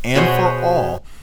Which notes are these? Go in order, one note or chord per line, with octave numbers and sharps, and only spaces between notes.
B2 F#4 G#4 C5 C#5